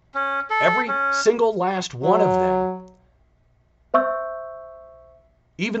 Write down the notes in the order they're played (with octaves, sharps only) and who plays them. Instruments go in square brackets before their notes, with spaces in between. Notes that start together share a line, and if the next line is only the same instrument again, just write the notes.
[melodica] C#4
A4
C#4
[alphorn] F#3
[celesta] C5 E5 C#6 E6 G6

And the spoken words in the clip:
every single last one of them, even